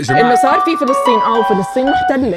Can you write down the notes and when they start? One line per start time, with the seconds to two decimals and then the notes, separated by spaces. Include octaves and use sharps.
0.08 F#4
0.47 D6
0.88 C#5
1.06 B5
1.35 G5
1.87 F#5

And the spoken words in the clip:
إنه صار في فلسطين. آه وفلسطين محتلة.